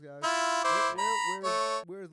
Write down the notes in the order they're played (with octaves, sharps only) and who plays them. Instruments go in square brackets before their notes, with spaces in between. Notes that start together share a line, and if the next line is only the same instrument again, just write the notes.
[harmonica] E4 F4
E4 C5 D6
A#5 B5
A3 C#5